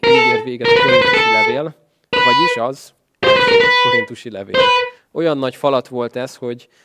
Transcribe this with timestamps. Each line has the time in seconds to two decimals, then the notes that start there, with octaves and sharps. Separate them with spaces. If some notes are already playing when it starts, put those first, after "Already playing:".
0.04 A#4
0.15 A4
0.65 A#4
0.76 B4
0.89 C5
1.02 B4
1.14 A4
2.13 B4
3.24 C5
3.36 B4
3.48 A#4
3.60 B4
4.55 C5
4.60 B4